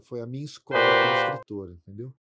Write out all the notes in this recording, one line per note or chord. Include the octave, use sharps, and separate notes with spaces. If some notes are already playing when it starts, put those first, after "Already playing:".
A#2 F#4 G4 B4 C5